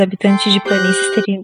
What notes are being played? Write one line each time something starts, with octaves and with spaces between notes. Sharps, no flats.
A4 G5 C6
G4 C5 F#6 G6 A#6